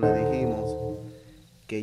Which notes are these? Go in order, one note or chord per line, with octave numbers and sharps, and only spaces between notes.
D#2 A#2 D#4 A4 C5 F#5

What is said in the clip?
le dijimos que